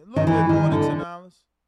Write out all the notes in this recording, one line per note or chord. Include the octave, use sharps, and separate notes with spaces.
D#3
E3
D#3
D3